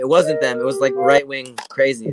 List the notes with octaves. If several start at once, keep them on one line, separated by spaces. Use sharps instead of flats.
C#5
A#4 D#5
G4
A#4 F5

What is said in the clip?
It wasn't them. It was like right wing crazy.